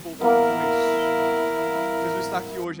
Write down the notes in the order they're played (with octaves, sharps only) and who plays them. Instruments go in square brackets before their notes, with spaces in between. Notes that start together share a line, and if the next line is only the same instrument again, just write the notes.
[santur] A#3 B3 [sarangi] E4 [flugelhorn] A#4